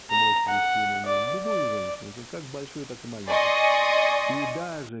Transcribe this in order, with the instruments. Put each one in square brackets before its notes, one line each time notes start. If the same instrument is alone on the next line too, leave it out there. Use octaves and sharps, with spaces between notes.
[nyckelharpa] A#5
F#5
D5
D5
[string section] D5 D#5 G#5 C6 C#6 D#6